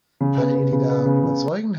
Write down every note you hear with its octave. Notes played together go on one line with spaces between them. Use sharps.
C#3
B3
B3
C#3
B3
C#3
C#3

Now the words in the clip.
Fandet ihr die da überzeugend?